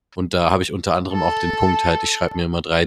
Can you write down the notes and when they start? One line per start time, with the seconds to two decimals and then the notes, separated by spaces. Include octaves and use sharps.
1.12 A4